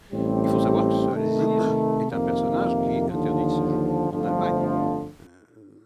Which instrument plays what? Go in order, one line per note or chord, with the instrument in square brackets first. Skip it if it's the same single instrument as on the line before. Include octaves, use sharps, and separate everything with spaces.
[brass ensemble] A1 A2 G3 C4 G4
C3 D#3 A3
F2 C3 D#3 A#3
D#2 D3 F3
G1 F2 D3 F3 A3